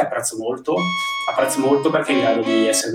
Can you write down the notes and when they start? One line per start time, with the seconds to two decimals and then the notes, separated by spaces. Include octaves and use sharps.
0.77 C#6
1.38 D#4
2.05 C4 C#4
2.42 C#4 E5